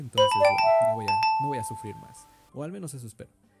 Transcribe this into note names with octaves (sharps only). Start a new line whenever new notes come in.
C5 B5
A5
D5
G5
E5 A5
A5
A5